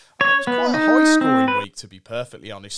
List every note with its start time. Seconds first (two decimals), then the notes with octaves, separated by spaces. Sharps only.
0.21 C#5
0.47 B3
0.74 D#4
1.21 C4
1.48 B4